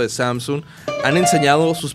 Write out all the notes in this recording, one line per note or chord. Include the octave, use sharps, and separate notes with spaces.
D5
C#5
D5
F5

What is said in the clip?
de Samsung, han enseñado sus